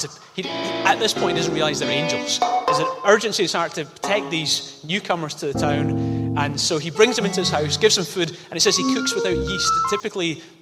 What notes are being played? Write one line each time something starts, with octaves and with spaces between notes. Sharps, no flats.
A#2 C#4 E4
C#2 B2 F4 G4
B3 D4
F#5
C5
C#3
D#2 A2 A#3 C4
A4 A5
F3 F#3 F#5 C#6 B6
F#2 D3
C#6
C4
F6
A#4
C2
F6
E6
C6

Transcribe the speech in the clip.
To, he, he, at this point, he doesn't realize they're angels. There's an urgency in his heart to protect these newcomers to the town. And so he brings them into his house, gives them food, and he says he cooks without yeast. Typically,